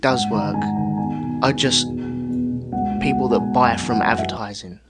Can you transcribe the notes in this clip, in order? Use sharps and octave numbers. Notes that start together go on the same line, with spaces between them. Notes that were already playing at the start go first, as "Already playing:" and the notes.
G#2 F#5
D#3 A#5
G#2 G#5
D#3 G#5
E2 G#5
B2
E2
B2
E2
B2
E2
B2
C#2 F#5
B2
F#5
C#2
G#5
B2
F#2 G#5
E3
F#5
F#2
E5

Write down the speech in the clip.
does work, are just people that buy from advertising